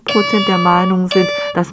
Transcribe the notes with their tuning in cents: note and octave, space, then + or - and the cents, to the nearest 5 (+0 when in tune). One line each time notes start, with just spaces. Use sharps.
D5 -40
D5 -15